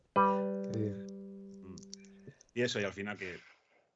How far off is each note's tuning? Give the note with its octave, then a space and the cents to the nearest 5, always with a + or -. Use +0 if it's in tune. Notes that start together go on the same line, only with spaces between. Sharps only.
G3 +0 B4 +20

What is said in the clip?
Qué bien. Mm. Y eso, y al final que.